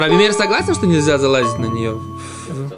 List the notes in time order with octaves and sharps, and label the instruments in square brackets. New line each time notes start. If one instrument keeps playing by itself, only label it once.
[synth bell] G#4 A5 D6
[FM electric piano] F#2 A2
[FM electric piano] A#2 D5 [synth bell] C#6
[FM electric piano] F#2 C3 E4